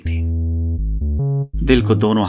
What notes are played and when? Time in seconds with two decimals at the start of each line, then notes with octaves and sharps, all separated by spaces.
0.05 E2
0.78 G#1
1.01 D2
1.19 C#3
1.53 G#1
1.80 G#2